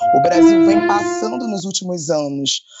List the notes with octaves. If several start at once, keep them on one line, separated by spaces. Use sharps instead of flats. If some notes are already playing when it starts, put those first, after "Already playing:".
Already playing: F5
E4
F4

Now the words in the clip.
O Brasil vem passando nos últimos anos